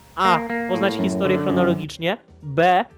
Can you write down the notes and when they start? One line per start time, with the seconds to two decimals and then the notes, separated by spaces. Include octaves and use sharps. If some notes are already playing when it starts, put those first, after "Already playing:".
0.25 A#3
0.50 A#3
0.74 A2
0.99 F#2
1.24 D3
1.49 F#2